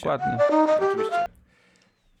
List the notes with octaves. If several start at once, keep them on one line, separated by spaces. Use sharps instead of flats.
F#5
D5
D#4
D#5
G4
A4
F5